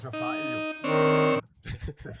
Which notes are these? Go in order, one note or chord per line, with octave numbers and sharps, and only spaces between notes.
D#4
D#3 C4 D4 C#5